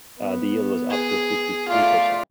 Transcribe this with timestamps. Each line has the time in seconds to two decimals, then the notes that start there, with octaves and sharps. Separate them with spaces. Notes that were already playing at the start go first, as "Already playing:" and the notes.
0.19 B3
0.90 G#4
1.68 A3 F4 D5 F5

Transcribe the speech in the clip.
uh, the yield was up to 53%.